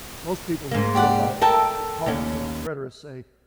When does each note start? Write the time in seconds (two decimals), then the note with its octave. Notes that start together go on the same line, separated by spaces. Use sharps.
0.71 G#2 A#3
0.95 G4 D5 F#5
1.42 A4 A#4 E5 G5 A5
2.06 D#2 C#4